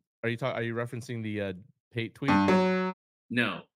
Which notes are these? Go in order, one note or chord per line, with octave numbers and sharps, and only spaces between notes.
G2
F#3